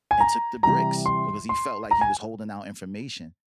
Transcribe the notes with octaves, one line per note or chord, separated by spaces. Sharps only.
G#5
A#5
C3 E3 G3 A#5
C6
C6
A#5
G#5